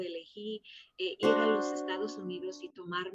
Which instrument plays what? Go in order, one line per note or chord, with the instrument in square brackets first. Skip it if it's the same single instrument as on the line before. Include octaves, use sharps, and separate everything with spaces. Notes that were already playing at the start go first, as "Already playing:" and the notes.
[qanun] D4 F#4 C5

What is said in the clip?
elegí eh, ir a los Estados Unidos y tomar